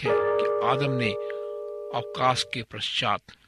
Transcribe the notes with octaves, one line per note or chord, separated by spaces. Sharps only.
G#4 A#4 D5